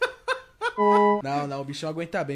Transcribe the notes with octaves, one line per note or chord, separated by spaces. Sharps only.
G#3 B5